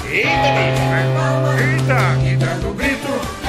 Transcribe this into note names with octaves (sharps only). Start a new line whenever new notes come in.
C3 D5 G#5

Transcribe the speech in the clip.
Eita, bicho! Eita! E dando grito.